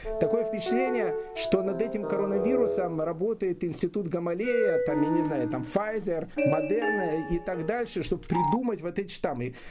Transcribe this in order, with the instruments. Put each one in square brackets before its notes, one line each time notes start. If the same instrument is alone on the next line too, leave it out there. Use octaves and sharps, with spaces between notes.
[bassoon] A3
F#4
A4
E4
C3
D#3
E2
[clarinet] B4
[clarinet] D4 [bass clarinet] D#4
[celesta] D4 D#4 C#5 D5 D7 E7
G#4 G#5 A6 F7
A#4
G5 G#5 A#5 B5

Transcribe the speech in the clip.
Такое впечатление, что над этим коронавирусом работает институт Гамалея, там, я не знаю, там Pfizer, Модерна и так дальше, чтобы придумать вот эти штаммы.